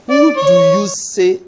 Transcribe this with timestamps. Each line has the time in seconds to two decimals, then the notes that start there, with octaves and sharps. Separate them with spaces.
0.10 D5
0.37 C#5